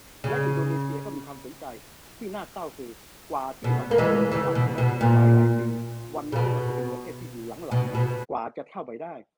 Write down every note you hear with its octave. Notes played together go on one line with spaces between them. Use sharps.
C#3
B2
A#3
E3 G#3
C#3 E3
B2
B2
A#2
C#3
B2
B2
B2